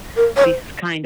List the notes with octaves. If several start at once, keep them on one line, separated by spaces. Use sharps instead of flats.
A#4
C#5
C5